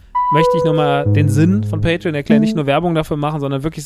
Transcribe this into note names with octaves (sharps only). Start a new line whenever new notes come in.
B5
B4
G#2
A3